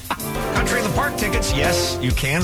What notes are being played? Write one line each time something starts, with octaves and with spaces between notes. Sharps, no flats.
D3 A3 E4 G4
C3 G3 B3 F4
B2 B3 F4
C3 G3 D4
F2 C3 F3